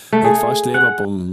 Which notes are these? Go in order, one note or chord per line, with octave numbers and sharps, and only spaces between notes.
A3
G#4
F#5